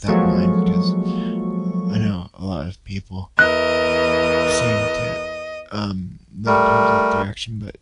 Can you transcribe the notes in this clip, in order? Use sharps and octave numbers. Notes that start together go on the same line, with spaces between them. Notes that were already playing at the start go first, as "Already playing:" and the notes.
F3 F#3 G#3 A#3 A4 C#6
E2 E3 A#4 D#5 F#6
G3 A3 A#4